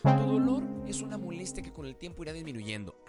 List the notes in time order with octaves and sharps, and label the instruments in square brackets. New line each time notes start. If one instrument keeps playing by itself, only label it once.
[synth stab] C#3 G#3 C4